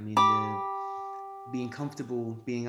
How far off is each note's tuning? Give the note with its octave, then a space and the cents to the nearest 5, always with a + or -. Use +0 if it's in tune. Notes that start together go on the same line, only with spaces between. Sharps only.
G4 +0 B5 -20 D6 +0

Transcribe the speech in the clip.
mean, the being comfortable, being